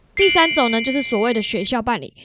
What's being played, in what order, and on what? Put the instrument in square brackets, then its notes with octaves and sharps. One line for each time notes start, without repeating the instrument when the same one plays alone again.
[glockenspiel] C7 D7 F#7